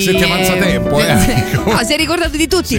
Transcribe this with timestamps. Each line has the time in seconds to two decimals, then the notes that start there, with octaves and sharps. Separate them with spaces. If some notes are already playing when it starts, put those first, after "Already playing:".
0.14 G2 E4 E5
0.38 D3 F#4 F#5
0.62 B2 D4 D5
0.85 A3 D4 D5
1.09 A2 F#4 F#5
1.34 G3 F#4 F#5
1.58 A2 E4 E5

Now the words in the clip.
Senti, avanza tempo, eh. No, si è ricordato di tutti, Sì.